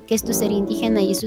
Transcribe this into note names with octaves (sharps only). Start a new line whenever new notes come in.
A1 F#2
F#3 G#3 D4 E4 C#5